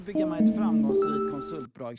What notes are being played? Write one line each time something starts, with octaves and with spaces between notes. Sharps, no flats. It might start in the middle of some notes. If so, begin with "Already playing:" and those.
D#4
A3
G4
E6